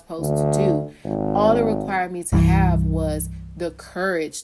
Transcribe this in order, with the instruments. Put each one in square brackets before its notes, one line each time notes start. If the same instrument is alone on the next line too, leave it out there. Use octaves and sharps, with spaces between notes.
[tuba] D2
G#1
[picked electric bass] C2 G2 E3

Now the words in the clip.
supposed to do all it required me to have was the courage